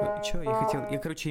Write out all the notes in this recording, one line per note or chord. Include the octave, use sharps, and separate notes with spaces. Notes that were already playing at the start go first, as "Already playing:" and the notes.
Already playing: G#3
A3
G#3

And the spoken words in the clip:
Чё, я хотел... Я, короче,